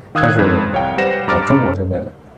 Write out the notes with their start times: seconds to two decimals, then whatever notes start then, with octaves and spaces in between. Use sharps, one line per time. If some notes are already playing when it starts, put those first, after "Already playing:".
0.15 D#3 F5 D#6 E6 F#6 G#6
0.39 F2 G#2
0.73 C2 C#5 F5 G5
0.98 G3 B4 C5 F#5 A#6 E7
1.28 G2 A#5 D6 F6 A6 D7